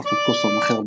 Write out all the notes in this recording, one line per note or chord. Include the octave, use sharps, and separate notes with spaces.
D5 D6